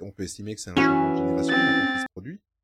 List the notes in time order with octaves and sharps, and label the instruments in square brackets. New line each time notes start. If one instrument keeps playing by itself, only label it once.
[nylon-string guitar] E3 B3 F#4 [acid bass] C#4
[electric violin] C4 A6